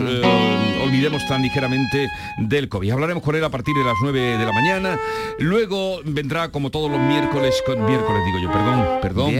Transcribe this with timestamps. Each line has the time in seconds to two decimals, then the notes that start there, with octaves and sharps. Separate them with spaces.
0.23 F#3 B3 C#4
1.13 G#5
3.67 C6
4.18 F#4
4.49 A5
4.84 A4
6.86 D4 E4
7.37 C5
7.78 A3
8.06 A#5
8.46 D#4 G#4
8.77 C4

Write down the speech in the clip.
Mm. eh, olvidemos tan ligeramente del COVID. Hablaremos con él a partir de las 9 de la mañana. Luego vendrá, como todos los miércoles, con- miércoles digo yo, perdón, perdón,